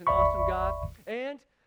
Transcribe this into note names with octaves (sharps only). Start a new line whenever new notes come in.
G1 D#2 D5 E5 B5 C#6